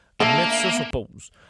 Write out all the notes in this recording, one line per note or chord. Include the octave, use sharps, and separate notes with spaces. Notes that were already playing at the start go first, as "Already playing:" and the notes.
A3 A#3 D4 A4 E5